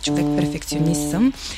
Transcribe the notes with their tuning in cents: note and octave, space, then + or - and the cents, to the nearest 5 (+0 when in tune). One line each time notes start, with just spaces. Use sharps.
D3 +0
D3 +5